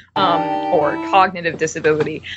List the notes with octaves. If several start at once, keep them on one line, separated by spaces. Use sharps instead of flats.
D#3 D4 G4 A5
E4